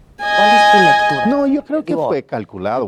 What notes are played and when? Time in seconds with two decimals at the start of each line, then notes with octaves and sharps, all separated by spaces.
0.23 D#5 G#5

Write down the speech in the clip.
¿Cuál es tu lectura? No, yo creo que fue calculado.